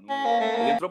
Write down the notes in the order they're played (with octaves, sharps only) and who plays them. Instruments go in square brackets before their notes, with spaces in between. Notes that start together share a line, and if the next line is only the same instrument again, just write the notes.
[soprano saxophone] C#4
A#3
A3
A#3